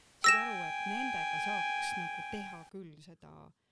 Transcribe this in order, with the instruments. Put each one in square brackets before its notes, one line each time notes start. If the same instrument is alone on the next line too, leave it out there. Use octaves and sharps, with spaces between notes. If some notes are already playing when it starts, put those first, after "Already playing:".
[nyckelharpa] G5 G#5 [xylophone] E6 A#6 E7